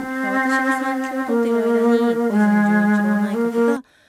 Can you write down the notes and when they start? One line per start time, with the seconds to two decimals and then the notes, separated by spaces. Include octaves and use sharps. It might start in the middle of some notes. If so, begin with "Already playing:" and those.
Already playing: C4
1.28 A#3
2.31 G#3
3.29 G#3
3.34 A#3
3.51 A#3